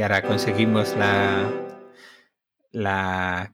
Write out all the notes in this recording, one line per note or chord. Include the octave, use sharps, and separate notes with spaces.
B2 E3 G3 B3 C4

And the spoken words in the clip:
ahora conseguimos la, la